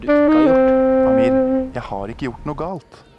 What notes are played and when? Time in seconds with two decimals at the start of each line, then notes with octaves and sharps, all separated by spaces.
0.08 D4
0.28 D#4
0.46 C4